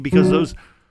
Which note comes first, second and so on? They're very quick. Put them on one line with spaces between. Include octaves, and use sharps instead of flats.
F#3 D#3 F4 D4 D#4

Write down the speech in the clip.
because those